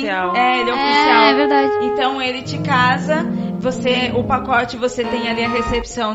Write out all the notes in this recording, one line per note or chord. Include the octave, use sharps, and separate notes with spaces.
F4
G#4
F#2 A2 D#3 F3
F3 G3 A#3
G#2 C3 F3 A3 A#3
G#1 C#2 C#3 G#3
A3 A#3 F4 A#5
D#6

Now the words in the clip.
oficial. É, ele é oficial. É, é verdade. Então ele te casa, você, o pacote você tem ali a recepção